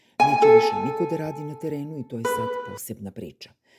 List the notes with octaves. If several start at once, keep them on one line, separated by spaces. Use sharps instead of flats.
G#5
A4
B4